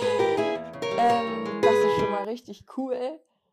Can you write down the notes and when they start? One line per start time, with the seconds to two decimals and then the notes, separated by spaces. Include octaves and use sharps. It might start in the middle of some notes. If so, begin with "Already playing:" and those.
0.01 G#2 G#4 B4
0.19 D#3 G4 A#4
0.37 A#3 E4 G#4
0.55 E2
0.73 C#3
0.82 A#4 C#5
0.91 G3
1.09 G2 A#4 C#5
1.27 E3
1.45 G#3
1.63 G#2 G#4 B4
1.81 E3
1.99 G3